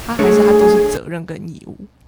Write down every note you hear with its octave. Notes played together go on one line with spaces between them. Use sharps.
A3 D4 G#4 C#5